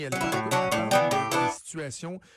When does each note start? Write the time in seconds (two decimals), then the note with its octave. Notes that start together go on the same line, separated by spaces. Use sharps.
0.12 F#3 C#4
0.21 E4
0.32 A2 F#4
0.51 F#3 C#4 D4
0.72 A2 D4
0.91 E3 B3 D4 G4
1.11 A2 G4
1.31 E3 B3 D4